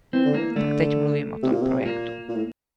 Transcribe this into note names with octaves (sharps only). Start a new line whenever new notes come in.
E3 C4
D3
E3 A#3
D3 A3
C3
A#2
C3
A#2 A#3
A#2
A2